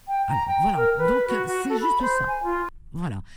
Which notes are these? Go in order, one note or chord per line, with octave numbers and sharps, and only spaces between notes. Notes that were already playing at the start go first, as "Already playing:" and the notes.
G5
A#5
G5
A#4
B4
F#4
F#4
A4
B5
C5
G#5
F4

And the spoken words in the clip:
Alors, voilà. Donc, c'est juste ça. Voilà.